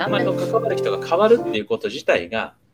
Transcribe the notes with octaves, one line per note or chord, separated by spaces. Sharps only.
C3 F3 A3 D4 F4 C5
G4
D3 A3 D4 F4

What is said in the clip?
あんまりその関わる人が変わるっていうこと自体が